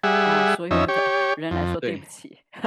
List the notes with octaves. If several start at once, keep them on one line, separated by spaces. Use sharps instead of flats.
G3 G#4 E5 F#5
F2 C#4 D#4 E5
G4 C#5
F2